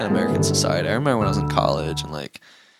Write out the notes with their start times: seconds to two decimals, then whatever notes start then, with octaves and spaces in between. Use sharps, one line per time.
0.10 G#3 A#3 B3 C#4 E4 G#4
0.30 G1 G2 A4
1.21 D2 E6